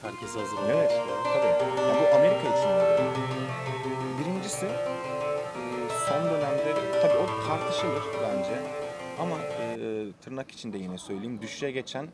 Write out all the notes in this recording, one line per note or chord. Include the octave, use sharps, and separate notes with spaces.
F4
A#3
C5
D4
F4
A#3
C5
D4
A#3
C3
D4
G3
A#3
C3
D4
G3
A3
C3
C3
F3
A3
C3
C3
F3
C4
D3
D3
F3
C4
D3
D3
F3
A#3
D3
E4
G3
A#3
D3
E4
G3
D4
A2
A2
G3
D4
A2
A2
G3
C4
D3
D3
F3
C4
D3
D3
F3